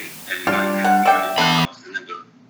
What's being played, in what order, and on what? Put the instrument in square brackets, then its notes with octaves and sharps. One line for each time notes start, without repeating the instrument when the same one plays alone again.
[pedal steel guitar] G3 D4 G4 [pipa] F4
[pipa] F#5
[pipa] D5 G5 [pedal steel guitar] E5
[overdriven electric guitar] E2 B5 [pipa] D3